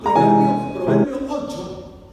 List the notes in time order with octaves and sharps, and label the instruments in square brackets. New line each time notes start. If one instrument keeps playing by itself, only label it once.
[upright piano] A#5
C3 E3 G#3 G#5
C3 E3 G#3